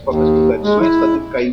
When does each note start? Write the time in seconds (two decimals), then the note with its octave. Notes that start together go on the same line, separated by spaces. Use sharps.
0.04 D#2
0.62 G#3
0.79 E4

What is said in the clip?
próprias contradições, fazendo cair